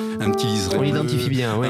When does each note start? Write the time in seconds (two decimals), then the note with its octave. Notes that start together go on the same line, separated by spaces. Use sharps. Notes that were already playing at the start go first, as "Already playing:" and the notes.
Already playing: A3
0.25 G4
0.70 G3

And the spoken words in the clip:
un, petit liseré On identifie bien, oui.